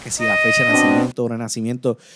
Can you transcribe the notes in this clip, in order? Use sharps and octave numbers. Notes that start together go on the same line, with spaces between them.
D#5
B2 C4 D4